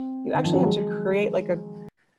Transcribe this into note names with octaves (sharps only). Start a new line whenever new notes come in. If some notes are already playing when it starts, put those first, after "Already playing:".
Already playing: C4
D#3
F3
F#3
G#3